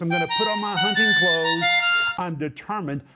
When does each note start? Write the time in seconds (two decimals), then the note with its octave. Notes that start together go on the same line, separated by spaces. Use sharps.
0.10 G5
0.29 A#5
0.76 F#5
0.95 A6
1.44 A#5
1.61 F5
1.82 F6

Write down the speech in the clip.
I'm going to put on my hunting clothes. I'm determined.